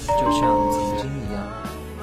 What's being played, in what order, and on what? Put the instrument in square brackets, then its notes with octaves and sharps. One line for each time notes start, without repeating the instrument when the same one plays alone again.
[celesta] D5 A#5
D4 C6
C5 A#5